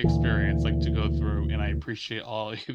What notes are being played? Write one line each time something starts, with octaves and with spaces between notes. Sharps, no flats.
D2 A#2 E3